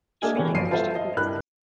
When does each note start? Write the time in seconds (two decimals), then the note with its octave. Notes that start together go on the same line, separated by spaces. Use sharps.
0.22 A#3 D4 G#4 D#5 E5 G#5
0.37 E3 B3 G4 C#5
0.54 G1 F3 C7 D#7
0.71 F4 A4 C5 E5 F5
0.95 D#5
1.17 G2 E4 A#4 F#6